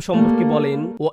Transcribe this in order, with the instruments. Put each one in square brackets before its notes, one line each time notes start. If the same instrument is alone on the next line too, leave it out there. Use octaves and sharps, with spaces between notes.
[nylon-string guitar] G3 A3 [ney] A#3